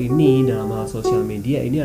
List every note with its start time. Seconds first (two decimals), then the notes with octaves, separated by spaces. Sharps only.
0.10 F#4
0.26 G4
1.05 F#4